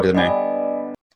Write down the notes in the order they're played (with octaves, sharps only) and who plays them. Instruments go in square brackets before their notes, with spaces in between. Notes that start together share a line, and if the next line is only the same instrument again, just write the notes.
[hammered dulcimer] D3 G3 B3 [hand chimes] D#5 G#5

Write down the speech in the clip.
of the Moon.